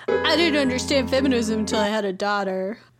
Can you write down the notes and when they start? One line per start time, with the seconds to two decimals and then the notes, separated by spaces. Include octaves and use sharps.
0.08 F2 G#4 B4
0.35 G#3
0.63 F2
0.90 F2
1.17 G#3
1.45 F2
1.71 G#3 A4